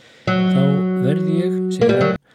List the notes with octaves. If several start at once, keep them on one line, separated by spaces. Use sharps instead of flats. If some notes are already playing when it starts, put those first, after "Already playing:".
F#3
A#3
G3
F#3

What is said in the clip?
þá verði ég, segir hann,